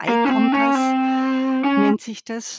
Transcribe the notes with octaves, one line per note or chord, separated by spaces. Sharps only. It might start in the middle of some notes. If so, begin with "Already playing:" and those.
A#3
C#4
C4
C#4
C4
C#4